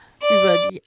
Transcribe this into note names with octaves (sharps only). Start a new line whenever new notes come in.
D5